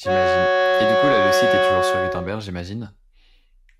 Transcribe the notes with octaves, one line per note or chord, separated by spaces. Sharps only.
F#4 C#5